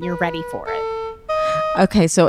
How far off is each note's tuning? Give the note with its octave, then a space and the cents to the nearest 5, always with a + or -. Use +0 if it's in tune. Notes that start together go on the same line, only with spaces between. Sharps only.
B4 -25
A4 +25
D#5 +10